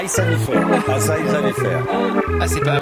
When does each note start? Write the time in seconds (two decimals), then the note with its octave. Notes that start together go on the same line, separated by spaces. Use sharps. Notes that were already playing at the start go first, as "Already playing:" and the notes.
0.14 A#4
0.17 A2 B4
0.52 F3 G#3 C#4 E4 A4
0.70 G#4
0.87 G#2
1.23 F3 G#3
1.57 B2 G4
1.92 G3 A#3 D4
2.16 A4
2.27 E2 G#4
2.51 G#4
2.62 C#3 A4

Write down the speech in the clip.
il savait faire. Ah, ça, il savait faire. Ah, c'est pas à